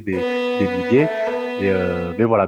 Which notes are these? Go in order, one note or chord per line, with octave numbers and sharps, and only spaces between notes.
B3
A3
B3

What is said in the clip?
des milliers. Mais, euh, mais voilà,